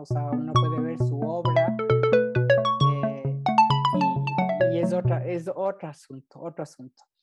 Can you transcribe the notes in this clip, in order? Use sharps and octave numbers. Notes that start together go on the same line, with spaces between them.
B2
B3
B2 C#6
B3
B2
A3
B2 B5
E5
A3
A4
B2 A4
A4
A3 B4
B2 B4
C#5
A3
C#6
C#3 C#6
A3
C#3
A3 F#5
A5
C#3 B5
B5
F#3 A3
A5
C#3
A5
F#3 A3 F#5
E5
B2 C#5
F#3 A3
B2